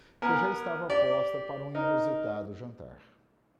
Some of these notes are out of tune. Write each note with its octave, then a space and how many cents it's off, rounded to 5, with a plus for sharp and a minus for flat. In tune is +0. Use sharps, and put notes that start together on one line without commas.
B3 -25 A#4 +0 G#5 +0
G4 +0 D5 -20
D#4 +0 A#4 +0